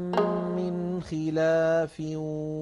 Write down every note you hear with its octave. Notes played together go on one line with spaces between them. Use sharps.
G#3 A#3